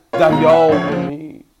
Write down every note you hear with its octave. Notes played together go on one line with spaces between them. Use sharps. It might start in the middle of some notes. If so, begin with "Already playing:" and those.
F4 C#5
D#2 B2 G#3 A#5
E5 F#5
D2 A2 F3 C#5
D#2 F3